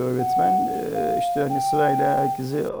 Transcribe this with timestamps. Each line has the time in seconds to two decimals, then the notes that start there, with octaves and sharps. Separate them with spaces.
0.19 F#5
0.94 F5
1.50 G5